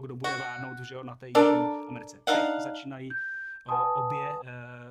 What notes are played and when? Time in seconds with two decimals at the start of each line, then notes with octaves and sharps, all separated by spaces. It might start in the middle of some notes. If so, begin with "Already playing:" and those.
0.24 F#4
1.35 D4 A4 A#4 D5
2.27 D4 D#4 F5 F#5
3.10 G6
3.68 B4 F#5 G#5 A5 D#6